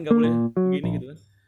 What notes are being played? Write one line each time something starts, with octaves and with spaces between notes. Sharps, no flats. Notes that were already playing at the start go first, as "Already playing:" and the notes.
A#3
A#2
F#3
A#1